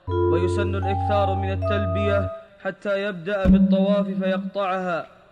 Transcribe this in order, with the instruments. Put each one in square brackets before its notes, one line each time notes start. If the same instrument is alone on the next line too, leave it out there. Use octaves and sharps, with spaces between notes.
[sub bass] F#2 [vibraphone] F4 A4 B5
[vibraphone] G5 G#5
E5 D#6
[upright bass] F#3 G3